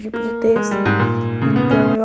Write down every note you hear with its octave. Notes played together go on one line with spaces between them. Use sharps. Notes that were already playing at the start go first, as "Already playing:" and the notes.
A#3
G#3
G3
G#2
A#2
C#3
B3
C#4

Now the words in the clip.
tipo de texto. Então eu